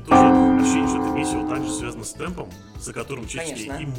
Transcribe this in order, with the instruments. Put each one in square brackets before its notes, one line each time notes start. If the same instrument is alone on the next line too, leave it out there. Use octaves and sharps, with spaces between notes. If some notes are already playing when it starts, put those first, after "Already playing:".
[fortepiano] B1 F2 C4 F#5 G5 D6